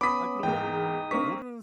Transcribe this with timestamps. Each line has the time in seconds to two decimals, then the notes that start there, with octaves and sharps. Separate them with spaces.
0.01 B3 C#4 B5 D6 D#6 B6
0.43 E2 G#2 A#3 D#4 G5 D#6
1.11 A#3 C4 D4 C#6 B6